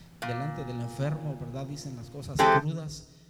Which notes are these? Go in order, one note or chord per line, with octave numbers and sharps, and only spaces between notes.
A#2
E3 G#3 C4 G4 A4